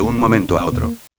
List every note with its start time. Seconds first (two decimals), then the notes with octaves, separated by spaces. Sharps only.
0.02 D2 A#3
0.18 B3
0.26 C#3
0.33 C4
0.43 D4
0.49 F#1 C#4
0.60 C4
0.72 E2 B2 B3
0.83 A#3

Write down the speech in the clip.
un momento a otro.